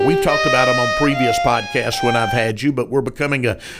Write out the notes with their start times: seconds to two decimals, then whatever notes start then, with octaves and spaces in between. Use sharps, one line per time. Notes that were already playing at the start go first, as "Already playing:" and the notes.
Already playing: G4
0.31 D#5
1.14 F5
1.54 G#5
1.96 G5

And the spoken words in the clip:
We've talked about them on previous podcasts when I've had you, but we're becoming a